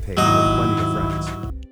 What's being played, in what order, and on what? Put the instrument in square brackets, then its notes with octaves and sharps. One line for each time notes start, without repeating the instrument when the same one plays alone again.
[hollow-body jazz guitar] D#2 G#2 [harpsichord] F#3 D#5 [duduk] E4